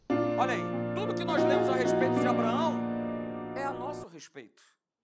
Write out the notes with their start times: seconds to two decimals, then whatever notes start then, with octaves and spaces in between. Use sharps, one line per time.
0.10 A#2 D4 F4
0.42 F3
0.73 A#2
1.05 F3
1.28 F4
1.36 A#2 D#4 F#4
1.52 F4 G#4
1.69 F3
1.84 D#4 F#4
1.95 F4
2.00 A#2 B3 D#4
2.16 A#3 D4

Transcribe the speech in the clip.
Olha aí, tudo que nós lemos a respeito de Abraão é a nosso respeito.